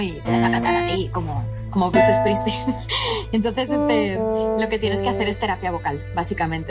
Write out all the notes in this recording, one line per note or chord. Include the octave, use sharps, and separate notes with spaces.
A#2
F4
B3 E5 A5
D4
A3
G3